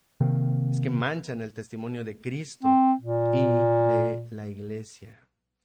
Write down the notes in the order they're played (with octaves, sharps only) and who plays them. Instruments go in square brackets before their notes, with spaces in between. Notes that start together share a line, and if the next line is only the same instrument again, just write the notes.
[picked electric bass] C3 D#3 A#3 C4
[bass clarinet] C4
A#2